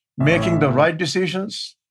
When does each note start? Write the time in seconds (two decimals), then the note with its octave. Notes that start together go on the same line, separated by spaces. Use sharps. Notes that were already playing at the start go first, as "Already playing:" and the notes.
0.20 A1 E5
0.32 A2 C#5
0.43 E5
0.50 A2
0.66 A2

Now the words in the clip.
making the right decisions.